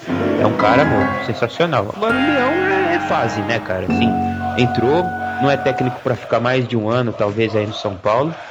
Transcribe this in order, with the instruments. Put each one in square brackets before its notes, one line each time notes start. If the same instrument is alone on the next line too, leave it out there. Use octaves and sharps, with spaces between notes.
[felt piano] G1 F3
A3 A#3 D4 E4 F#4
D#3 F#3 G#3 F#4 B4
F2 C#4 B5 C6 B6
C#2 C3 G#3 G#5 F6 G#6
C5 C#5 C#6 B6
[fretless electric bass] F#1 [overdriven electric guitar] G#3 D#4 [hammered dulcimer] F5 [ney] G5
[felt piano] F#1 E7 [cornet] F#5